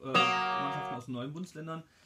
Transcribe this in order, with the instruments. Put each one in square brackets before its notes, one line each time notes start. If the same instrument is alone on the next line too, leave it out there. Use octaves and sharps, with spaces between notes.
[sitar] F#3 A#3 [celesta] D#6 E7 F7